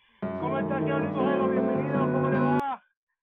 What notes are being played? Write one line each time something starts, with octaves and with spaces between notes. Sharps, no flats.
F#2
D#3 A3
F#2
D#3 A3
G2
F#3 A3 C4
G2
F#3 A3 C4
G1
F#2 F#3 B3
G1
F#2 F#3 B3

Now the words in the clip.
¿Cómo está, señor Luis Borrego? Bienvenido. ¿Cómo le va?